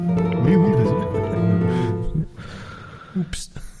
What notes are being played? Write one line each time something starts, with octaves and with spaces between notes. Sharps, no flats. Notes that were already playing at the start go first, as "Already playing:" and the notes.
Already playing: F3
A2 A#4
A4
A#4
E3
A4
A2
A2 B4
A2 A4
A#4
F3
B2 A4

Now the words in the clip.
Oui, oui, vas-y. Oups.